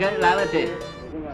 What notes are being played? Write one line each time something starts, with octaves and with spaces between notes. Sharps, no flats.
A4
D4
A#4
E3
D5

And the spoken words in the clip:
લાવે છે.